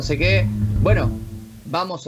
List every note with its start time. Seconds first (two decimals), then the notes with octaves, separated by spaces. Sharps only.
0.04 A#2
0.23 G#2
0.42 G#2
0.61 F2
0.70 G#2
0.76 G2
0.91 A2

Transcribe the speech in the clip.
sé qué. Bueno, vamos